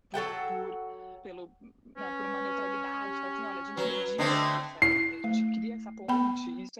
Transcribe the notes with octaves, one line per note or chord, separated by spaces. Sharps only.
F#3 A4 F#5 G5
C#4 B4
G4
F#3 B4
D3 A3 C4 D#5
E4 C7
A3
B3 G5 B5